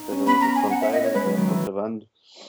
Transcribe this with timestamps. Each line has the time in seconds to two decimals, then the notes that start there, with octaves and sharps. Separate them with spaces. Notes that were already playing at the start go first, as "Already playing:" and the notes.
Already playing: D#4
0.12 C#4
0.26 B3 B5
0.41 A#5
0.55 G#5
0.70 F#5
0.81 E5
0.93 D#5
1.03 C#5
1.14 G#3 B4
1.26 F#3
1.37 D#3
1.48 E3